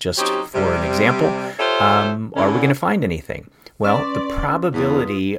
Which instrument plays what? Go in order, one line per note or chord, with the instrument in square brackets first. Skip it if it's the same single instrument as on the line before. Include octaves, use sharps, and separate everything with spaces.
[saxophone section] F#3 C4 C#4 D#4 G4
C3 G3
F4 G4 A4 C5 C#5 E5
A2 D3 C#4
[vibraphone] C#4 B4 C6 [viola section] D5
[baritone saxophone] E2 [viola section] F4 [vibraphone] B4 D#6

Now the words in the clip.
Just for an example, um, are we going to find anything? Well, the probability